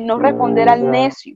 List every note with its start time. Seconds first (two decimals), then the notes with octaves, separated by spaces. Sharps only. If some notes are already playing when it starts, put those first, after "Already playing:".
0.16 A#1
0.80 C3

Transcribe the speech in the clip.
no responder al necio,